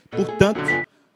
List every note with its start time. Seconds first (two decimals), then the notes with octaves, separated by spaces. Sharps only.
0.12 B2 A4
0.28 A3 G#4
0.55 B1 D3 C#4 F#4 A4
0.68 G2 B3 F4 G#5 B6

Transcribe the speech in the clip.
Portanto,